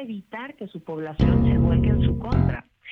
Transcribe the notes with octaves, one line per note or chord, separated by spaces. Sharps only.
E1 C2 A#3
F1